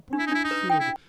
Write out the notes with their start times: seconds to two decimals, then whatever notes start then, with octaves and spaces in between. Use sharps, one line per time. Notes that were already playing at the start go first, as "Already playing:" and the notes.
0.13 D4
0.19 E4
0.27 D#4
0.31 D4 E4
0.44 D#4
0.51 B4
0.70 D#4 G5
0.80 E4